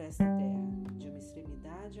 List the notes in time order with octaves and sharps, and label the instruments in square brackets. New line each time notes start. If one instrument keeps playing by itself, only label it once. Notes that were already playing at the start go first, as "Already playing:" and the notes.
[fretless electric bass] G3